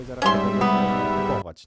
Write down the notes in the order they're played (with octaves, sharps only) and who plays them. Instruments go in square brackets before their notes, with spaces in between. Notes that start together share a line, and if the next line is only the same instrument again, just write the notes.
[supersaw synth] G#2 G3 E5 [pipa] C#4 C6
[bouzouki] B3